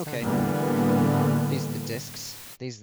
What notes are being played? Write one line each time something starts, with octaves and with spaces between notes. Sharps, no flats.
A2 D3 E3 G3 A#3 B3